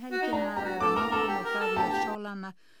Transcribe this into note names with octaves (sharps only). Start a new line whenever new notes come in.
F#4
D#4
D4 A#5
G4 A#5
F#4
A4 D6
A#4 A#5
A4 A#5
G4
A#4
A4
G4 A5
G4